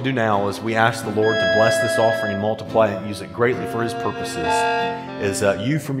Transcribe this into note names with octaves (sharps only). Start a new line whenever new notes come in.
E5 G#6
A#3
A#3 E5 A5
G3